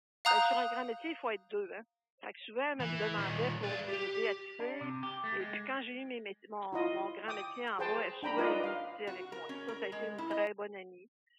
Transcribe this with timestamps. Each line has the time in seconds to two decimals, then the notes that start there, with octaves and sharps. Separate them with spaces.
0.25 F5 F#5 A#5 D#6 F#6 G6
2.80 E3
3.18 A#2 D#3
3.63 B4 D5
3.89 G4
4.59 D4
4.81 C3
5.03 G4
5.24 A3
5.40 G#3
6.72 E4 F4 D#5
7.28 G5 D6 D#6
7.79 G#4 B4 C5 G5 A5
8.23 D4 G5 A#5 B5
8.37 D#4 F4 A#4 B4 D5 D#5
8.64 F5
9.07 F#4
9.32 A#4
9.49 C#4
9.68 A#4
9.92 G#3
10.18 E4
10.31 D#5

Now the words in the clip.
ben, sur un grand métier, il faut être deux. Hein? Fait que souvent, elle me demandait pour lui aider à tisser. Et puis quand j'ai eu mes mon, mon grand métier en bas, elle souvent est venue tisser avec moi. Ça, ça a été une très bonne amie.